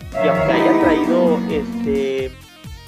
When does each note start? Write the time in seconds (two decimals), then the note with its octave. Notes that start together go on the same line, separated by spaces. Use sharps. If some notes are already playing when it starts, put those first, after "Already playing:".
0.14 D#3 F3 C#5 E5 F5
0.50 G#3 B3 D#4 E4 G4
1.04 F#3 A#3 B3
1.42 A#3